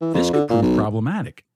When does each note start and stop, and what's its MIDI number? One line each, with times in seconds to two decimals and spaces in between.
0.01 0.09 52
0.14 0.32 41
0.33 0.43 50
0.50 0.62 46
0.62 0.80 35